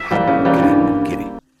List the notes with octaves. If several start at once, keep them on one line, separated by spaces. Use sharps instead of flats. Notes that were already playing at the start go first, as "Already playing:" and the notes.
Already playing: E5
E3 G3 A#3
C#3
E3 G3 A#3
G2